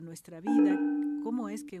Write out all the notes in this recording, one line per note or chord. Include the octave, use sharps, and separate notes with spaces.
D4
A#4
C#4